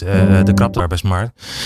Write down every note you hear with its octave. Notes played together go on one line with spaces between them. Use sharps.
E2 G2 F#3 G3